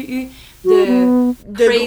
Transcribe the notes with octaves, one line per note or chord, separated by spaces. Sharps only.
F#4
B3